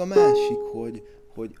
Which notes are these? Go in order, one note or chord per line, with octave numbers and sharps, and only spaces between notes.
G#4